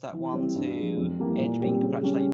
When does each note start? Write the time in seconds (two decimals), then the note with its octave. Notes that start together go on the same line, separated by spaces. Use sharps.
0.12 E3
0.33 G3 C4
0.55 G2
0.76 F3 G#3
0.97 F2
1.18 E3 G3 A#3
1.39 A#2
1.60 G3 C4 G4 A#4
1.81 C#3
2.02 G3 C#4